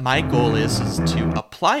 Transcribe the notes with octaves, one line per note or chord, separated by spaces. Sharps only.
F1
G#1 D3
A#1 G2
D#2 E3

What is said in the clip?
my goal is is to apply